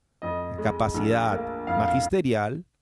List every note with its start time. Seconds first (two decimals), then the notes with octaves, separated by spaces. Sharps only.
0.22 F2 D#5
0.58 G#3
0.94 A#1
1.31 A#3
1.67 F2 F5
1.85 F5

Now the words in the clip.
capacidad magisterial